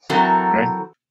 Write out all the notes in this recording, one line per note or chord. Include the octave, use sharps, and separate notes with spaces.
E3 F#3 C4 F#4 A4 A#4